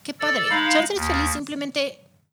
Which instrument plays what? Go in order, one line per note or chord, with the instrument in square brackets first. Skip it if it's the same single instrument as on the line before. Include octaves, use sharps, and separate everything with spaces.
[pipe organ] A4 D5 E6
G#3 D#4 F5 B5
D#2